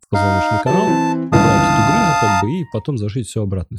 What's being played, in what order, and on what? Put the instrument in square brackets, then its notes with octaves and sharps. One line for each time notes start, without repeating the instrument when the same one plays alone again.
[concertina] D#4 F5
[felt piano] F#3 G4 B4 [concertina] A5
[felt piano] E3 C4
[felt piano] G1 C#2 E3 [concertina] F5 A5 D#6
[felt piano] A#5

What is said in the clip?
в позвоночный канал, убрать эту грыжу, как бы, и потом зашить все обратно.